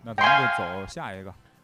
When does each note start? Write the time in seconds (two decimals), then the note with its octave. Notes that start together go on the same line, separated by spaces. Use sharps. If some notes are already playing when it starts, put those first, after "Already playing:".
0.18 G5
0.21 C6
0.24 G#5
0.27 F5